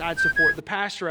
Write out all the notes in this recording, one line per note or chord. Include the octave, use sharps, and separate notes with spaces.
G6
G#6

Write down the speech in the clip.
I'd support the pastor.